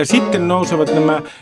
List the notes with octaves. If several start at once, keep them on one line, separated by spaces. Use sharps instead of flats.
F#3 G#3 A3 F#4 G#4 C#5
G#2
C#3 C#4 A5
A#3 B3 D4 D#4 A#4 D5